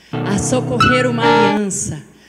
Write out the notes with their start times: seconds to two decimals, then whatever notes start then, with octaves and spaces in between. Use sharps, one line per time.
0.13 B2 D#3 A4
0.80 E6 F#6
1.23 D4 A#4 G#5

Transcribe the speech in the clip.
a socorrer uma aliança,